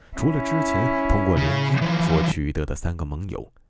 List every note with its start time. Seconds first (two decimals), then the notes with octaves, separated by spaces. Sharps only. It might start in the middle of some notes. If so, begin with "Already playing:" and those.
0.17 C#4 E4
1.37 C#3
1.81 E3 F3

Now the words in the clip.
除了之前通过联姻所取得的三个盟友，